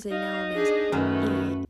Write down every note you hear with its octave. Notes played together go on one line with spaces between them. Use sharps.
D#4 F5
D4 G#4
F#2 D#3 A3 B4